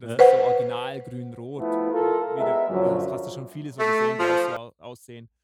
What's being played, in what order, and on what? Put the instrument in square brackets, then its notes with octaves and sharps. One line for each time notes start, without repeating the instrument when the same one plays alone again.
[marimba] B4 C5 F#5
[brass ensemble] F3 A3 B3 E4
F4 A4 A#4
G#3 B3 A#4 E5
F#2 A#2 D3 F3 F#3
[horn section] A3
F3